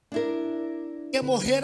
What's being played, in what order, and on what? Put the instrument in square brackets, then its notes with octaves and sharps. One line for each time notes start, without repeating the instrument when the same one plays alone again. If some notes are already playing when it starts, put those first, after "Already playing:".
[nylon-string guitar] D4 E4 A#4